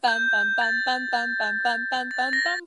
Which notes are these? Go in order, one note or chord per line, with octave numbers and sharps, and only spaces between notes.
G6
A6
A6
A#6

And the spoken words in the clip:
tan, tan, tan, tan, tan, tan, tan, tan, tan, tan,